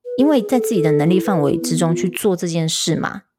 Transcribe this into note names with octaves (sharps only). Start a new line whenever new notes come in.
B4
G#4
G#4
A4
A4
E4
B4
E4
B3
F4